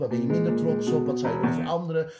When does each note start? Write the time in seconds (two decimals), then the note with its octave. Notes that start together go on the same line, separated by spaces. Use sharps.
0.11 A#2
0.30 G#3
0.48 A#2
0.68 G#3
0.87 B2
1.05 B2
1.25 E1
1.43 E2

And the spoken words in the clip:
Waar ben je minder trots op? Wat zou je willen veranderen?